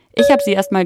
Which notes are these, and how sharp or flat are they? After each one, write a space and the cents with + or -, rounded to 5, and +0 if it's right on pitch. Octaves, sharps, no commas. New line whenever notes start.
C#5 +40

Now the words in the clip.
ich habe sie erstmal